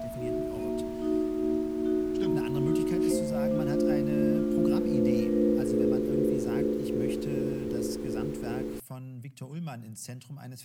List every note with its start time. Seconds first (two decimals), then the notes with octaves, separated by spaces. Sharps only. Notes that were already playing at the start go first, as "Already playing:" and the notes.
Already playing: A#3 E5
0.17 D#4 F#4
0.59 A#3
1.02 D#4 F#4
1.43 A#3
1.85 D#4 F#4
2.26 A#3
2.68 D#4 F#4
3.10 A3 C5
3.51 D4 F4
3.93 A3
4.35 D4 F4
4.76 A3 B4
5.08 B4
5.19 D4 F4 A#4
5.60 A3 G#4
5.88 F#4